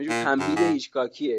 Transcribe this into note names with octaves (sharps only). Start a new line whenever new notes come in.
A#2
F#2
G#2